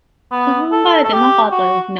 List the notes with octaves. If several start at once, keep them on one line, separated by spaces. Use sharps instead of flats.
B3
A4
A4
G4
F#4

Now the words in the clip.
考えてなかったですね。